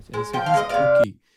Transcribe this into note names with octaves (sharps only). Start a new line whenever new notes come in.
G#3
F3 G5
F5
G#3 D#5
C3 D5 F5